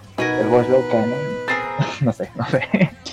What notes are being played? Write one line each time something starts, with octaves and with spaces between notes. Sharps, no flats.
B2 D#4 A#4 B4 F#5 G#5
C4 G#4 A#4 A6 C7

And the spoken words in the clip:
el Watch Law canon no sé no sé